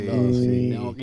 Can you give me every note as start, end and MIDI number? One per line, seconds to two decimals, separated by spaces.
0.13 0.71 47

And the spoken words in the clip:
Sí, sí, sí. Tengo que